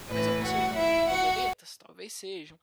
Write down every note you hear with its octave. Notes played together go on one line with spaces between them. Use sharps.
A2 E3 B4
F#4 F#5
E4 E5
F#4 F#5